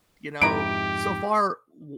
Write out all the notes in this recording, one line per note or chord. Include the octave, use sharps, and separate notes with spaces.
F2 G#2 E4 G4 B4 A#5 D7